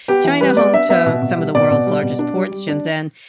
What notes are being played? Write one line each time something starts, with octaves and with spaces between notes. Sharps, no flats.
B3 G4
E3
G3 B4
B3 D5
D4 E5
B3 E5
B2
B2
G3
B2 D5
B2
G3
B2
D4
G3
G3
D4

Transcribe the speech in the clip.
China, home to some of the world's largest ports. Shenzhen